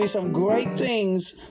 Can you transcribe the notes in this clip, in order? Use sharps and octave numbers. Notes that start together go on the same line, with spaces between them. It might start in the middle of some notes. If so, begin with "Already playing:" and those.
C5 D5 A5 B5
G3 B3
G#3 B3 D#4 F4 G4 B4
D3 D#3 F#3 G3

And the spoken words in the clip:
be some great things